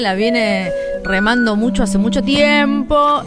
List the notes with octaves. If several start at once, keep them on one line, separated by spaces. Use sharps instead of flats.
E5
C#5
F#6
G3
A3